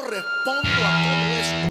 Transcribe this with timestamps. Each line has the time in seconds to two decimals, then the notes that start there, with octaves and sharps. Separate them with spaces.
0.11 F6
0.65 E2